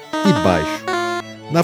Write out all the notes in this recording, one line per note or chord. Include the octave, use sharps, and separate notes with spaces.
D#4
D4
D#4
F#4
F4